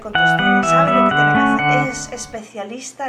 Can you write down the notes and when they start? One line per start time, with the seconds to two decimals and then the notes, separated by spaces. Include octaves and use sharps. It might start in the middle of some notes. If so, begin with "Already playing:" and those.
0.15 E3 F#5
0.39 G3 B3 F#5
0.63 E3 E5
0.87 G3 B3 E5
1.11 D3 F#5
1.34 A3 C#4
1.59 D3 F#5